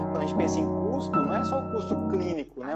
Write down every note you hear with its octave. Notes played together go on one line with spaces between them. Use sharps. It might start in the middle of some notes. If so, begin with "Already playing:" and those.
Already playing: F#2 D#3 F#3
F#2 D#3 F#3
F#2 D#3 F#3 E6
F#2 D#3 F#3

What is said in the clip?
Quando a gente pensa em custo, não é só o custo clínico, né?